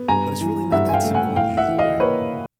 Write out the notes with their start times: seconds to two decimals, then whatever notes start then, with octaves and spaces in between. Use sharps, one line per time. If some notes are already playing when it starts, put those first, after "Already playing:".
Already playing: B3
0.08 G2 G#5 A#5
0.41 E3
0.72 G2 E5 F#5
0.89 G#5
0.93 F5 G5
1.04 A3
1.14 F#5 G#5
1.36 A2 F5 G5
1.57 E5 F#5
1.68 E3
1.78 D#5 F5
2.00 A#3 B4 C#5